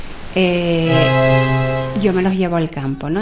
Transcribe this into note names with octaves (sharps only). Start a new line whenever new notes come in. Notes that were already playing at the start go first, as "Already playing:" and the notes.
C3 G#4 C5 E5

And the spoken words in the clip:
eh, yo me los llevo al campo, ¿no?